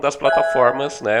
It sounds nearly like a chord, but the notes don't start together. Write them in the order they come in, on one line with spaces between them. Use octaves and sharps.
E5 F#6 G#6 G#5